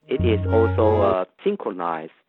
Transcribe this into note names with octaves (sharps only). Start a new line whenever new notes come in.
D#3
F#2
C#4 A#4
A#2 E4 G#4